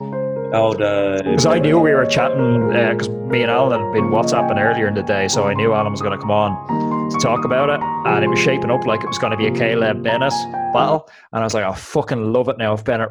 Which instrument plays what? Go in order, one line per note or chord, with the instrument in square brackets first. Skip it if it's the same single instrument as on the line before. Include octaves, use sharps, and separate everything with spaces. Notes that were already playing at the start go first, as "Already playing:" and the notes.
Already playing: [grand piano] C#3 G#3 A#5
C5
A#4
D#3 G3 A#3 G#4
C5
C#5
D#5
C#5
C5
A#4
A#2 G#3 A#4
A#4
C#5
A#5
C#3 F3 A#3 C#6
D#5
G#5
G5
G#5
C#3 G#3 A#5
C6
C#6
D#6
A#5
G#5
D#3 G3 A#3 A#5
C6
C#6
D#6
C#6
A#5
C3 F3 G#3 G#5
C6
G#5
C6
C#6
D#6
C3 F3 A#3
A#5
G#5
G5
D#3 G#3 F5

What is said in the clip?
old. Because uh, I knew we were chatting because uh, me and Allan had been WhatsApping earlier in the day, so I knew Allan was going to come on to talk about it, and it was shaping up like it was going to be a Caleb Bennett battle, and I was like, I fucking love it now if Bennett